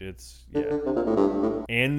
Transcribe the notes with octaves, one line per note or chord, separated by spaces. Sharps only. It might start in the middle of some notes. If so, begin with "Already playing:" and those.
D3
D3
C3
A#2
A2
G2
A2